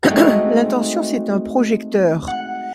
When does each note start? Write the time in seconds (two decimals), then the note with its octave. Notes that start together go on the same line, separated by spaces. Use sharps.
0.06 G#3 A3 C4 D#4 F#4
2.28 F#5